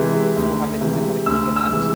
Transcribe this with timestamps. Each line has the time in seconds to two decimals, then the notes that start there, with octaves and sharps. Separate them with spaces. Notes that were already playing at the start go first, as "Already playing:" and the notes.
Already playing: C3 E3 G#3
0.36 D2
0.81 C3 E3 G#3
1.26 D2 E6
1.56 E6
1.72 C3 E3 G#3